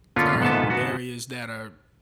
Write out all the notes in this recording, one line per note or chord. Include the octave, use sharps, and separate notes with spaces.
D3 A#3 B3 C#4 D4 F4
G#2 B3 A4 B4 E5 A5
F#4